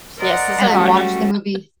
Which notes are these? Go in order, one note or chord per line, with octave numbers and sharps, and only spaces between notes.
A#4 C5 D5 D#5 F#5 A#5
F#3 G3 A3 C#4 F#4